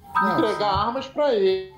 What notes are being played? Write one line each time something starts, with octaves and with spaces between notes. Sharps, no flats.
A#5 B5 D#6 E6 G6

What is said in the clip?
Não, entregar sim. armas para ele.